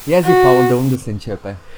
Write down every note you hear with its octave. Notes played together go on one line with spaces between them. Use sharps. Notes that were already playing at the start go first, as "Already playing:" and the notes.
F#4